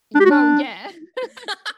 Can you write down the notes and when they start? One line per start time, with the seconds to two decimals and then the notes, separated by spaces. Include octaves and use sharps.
0.15 D4
0.20 G4
0.25 F#4
0.30 D4